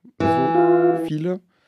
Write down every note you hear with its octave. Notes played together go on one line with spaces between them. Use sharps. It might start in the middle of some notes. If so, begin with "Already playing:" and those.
E3
F4